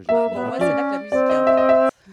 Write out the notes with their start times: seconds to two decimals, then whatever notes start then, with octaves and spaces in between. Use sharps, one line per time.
0.09 A#3 E5
0.30 A#3
0.34 B3
0.52 C4
0.60 C#4 D5
1.12 C4 D5
1.30 D#5
1.47 E5
1.57 D#5
1.69 E5